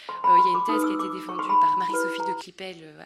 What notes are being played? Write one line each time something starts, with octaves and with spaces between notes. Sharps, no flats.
C6
B5
C6
D6
D#4 G4 B4 D#6
E6
D6
C#6
C6
B5
E4 G4 B4
A#5